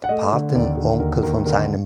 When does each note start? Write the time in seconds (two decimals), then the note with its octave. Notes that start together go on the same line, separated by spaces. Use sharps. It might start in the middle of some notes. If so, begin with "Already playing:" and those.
0.04 F#5
0.09 A3 D#5
0.32 D3
0.55 D#2 D5
0.77 D3
1.00 D#2 A#4
1.23 D#2 A#4
1.45 D3 A#4